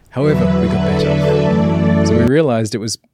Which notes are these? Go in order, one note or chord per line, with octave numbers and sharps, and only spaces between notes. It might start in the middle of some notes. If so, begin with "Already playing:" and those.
E2 D3 F#3 B4 E5
A4 D5
F#2 E3 A3